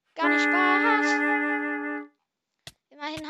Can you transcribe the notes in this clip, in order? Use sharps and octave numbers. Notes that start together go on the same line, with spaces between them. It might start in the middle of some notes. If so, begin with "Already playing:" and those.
D4 G#4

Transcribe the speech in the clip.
gar nicht Spaß. Immerhin